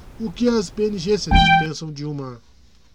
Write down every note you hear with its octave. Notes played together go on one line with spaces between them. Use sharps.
E3 G#3 G5